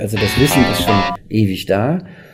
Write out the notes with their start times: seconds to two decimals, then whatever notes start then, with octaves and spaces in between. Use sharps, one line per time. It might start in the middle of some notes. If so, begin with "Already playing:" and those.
0.17 D1 A2 F#4
0.51 F2 G3
0.87 F#2 F#3 F5 B5 D6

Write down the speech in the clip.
Also das Wissen ist schon ewig da.